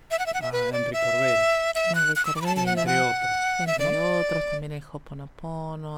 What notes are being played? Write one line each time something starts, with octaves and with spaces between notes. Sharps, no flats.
E5
F#5
E5
F#5
E5
B4
D5
E5
E5
F#6
F#6
E6
D6
B5
A5
A5
F#5
E5
F#5
E5
D5